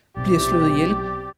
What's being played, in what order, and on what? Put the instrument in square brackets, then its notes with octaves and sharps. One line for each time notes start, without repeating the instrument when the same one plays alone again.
[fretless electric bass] B1 C3 [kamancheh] G4 [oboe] D5